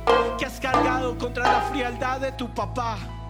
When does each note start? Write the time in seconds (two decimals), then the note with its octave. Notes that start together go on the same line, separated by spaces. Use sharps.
0.07 A#3 C5
0.74 D4 E4
1.45 G4 G#4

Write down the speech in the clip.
que has cargado contra la frialdad de tu papá,